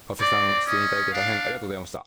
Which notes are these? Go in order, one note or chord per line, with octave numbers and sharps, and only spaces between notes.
C4 D5
C#4 D#5
D4 F5